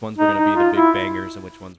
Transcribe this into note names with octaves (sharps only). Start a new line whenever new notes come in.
D#4
D#4
F4
E4